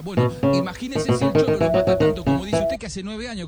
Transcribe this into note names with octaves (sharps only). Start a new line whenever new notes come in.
B2
C#3
D#3
B2
C#3
D#3
D#3
E3
F#3
F#3
D#3
C#3
E3